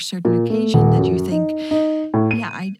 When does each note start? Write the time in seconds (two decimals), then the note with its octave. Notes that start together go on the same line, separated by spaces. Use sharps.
0.25 A#2
0.50 A3
0.74 D#1
0.98 F#2
1.32 D#4
1.71 D#4
2.14 A2
2.31 D#7